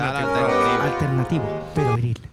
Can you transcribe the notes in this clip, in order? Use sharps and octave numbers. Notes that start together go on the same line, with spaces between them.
C#4 A#4
B3 G4 B4 D#5 F#5 G5
F4
G#2
D#2 G#3
G4 G#4 G#5